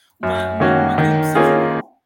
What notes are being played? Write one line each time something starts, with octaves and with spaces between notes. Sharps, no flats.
F#2
D#3 A#3 C#4 F#4
D#3
A#3 C#4 F4 G#4